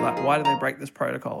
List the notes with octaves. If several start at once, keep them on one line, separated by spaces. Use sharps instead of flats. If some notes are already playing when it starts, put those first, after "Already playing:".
Already playing: F2 F3 A#3 D#4
G#4
A#5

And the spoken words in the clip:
Like, why do they break this protocol?